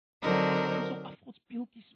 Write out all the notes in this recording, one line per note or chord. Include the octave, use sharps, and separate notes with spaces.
D3 F#3 C4 D#4 A#4